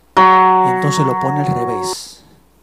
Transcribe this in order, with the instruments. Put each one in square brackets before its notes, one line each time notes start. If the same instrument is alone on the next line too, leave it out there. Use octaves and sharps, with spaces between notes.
[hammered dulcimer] F#3